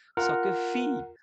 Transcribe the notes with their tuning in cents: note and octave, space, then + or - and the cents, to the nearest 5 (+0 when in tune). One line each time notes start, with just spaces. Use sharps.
F4 +0 A#4 +0 F#5 +0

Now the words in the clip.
Só que a FI